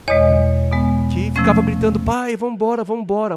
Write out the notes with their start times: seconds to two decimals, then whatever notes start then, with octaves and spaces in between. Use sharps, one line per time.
0.08 E2 B2 G#3 C#5 D#5
0.72 B2 G#3 B3
1.36 C3 F3 A3 C#4